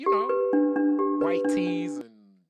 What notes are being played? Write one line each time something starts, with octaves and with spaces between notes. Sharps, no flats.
G4
B4
D4
D4
G4
B4
D4
D4